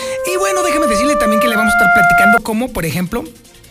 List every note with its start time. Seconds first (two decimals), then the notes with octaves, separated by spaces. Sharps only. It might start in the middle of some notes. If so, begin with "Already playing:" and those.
Already playing: C5
0.27 D5
1.51 F5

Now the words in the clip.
Y bueno, déjeme decirle también que le vamos a estar platicando cómo, por ejemplo,